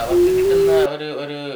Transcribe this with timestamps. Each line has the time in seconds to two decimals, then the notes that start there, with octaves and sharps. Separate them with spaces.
0.09 F4
0.27 F#4
0.45 G4